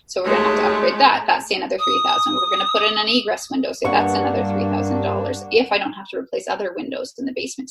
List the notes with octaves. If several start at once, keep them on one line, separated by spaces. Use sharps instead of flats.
D#2 F#3 G#3 A3 C#5
D#6
G2 A#3 D4 F#5 C#6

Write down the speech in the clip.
So we're going to have to upgrade that. That's another 3000 We're going to put in an egress window. Say that's another $3,000 if I don't have to replace other windows in the basement